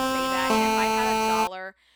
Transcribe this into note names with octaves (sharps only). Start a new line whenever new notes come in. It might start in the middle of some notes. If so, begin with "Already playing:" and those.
Already playing: C4
A3